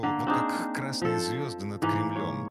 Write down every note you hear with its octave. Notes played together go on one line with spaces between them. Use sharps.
D3 A#3
C4 D4 D#4 G#4
F3 A4
G#2 E3 A#3
C#5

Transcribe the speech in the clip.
вот как красные звезды над Кремлем.